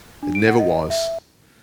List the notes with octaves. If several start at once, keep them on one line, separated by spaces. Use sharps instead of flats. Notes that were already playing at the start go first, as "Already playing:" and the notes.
D4
D7
F#5
D#5
E5